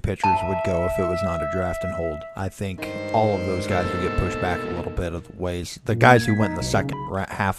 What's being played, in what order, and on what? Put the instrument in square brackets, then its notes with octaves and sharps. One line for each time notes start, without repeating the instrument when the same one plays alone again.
[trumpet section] E5 [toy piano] A5
[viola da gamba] G2 G#3 C5 [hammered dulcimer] D#3
[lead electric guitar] B2 A#3 [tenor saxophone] A4
[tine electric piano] A#2
A#3
G#6
B6
D#4
B1
C#3
B5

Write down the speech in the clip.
pitchers would go if it was not a draft and hold. I think all of those guys would get pushed back a little bit of the ways. The guys who went in the second half